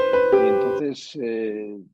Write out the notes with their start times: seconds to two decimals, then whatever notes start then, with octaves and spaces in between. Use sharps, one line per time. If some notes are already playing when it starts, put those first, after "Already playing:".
Already playing: B4 C5
0.13 B4
0.32 G4